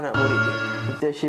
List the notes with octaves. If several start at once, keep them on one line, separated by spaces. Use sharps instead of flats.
A2 D4 C#5 F6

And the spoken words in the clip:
anak murid dia. Seperti